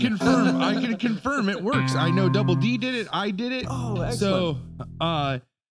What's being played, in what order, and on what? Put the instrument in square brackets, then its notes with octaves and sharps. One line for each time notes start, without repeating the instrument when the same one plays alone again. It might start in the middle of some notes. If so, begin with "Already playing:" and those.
[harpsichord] C3 F3 E4 F4 C5
[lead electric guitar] C3
[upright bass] E1 B2